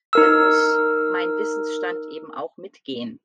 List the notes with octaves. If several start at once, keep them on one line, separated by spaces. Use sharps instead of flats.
D#4 A#4 E6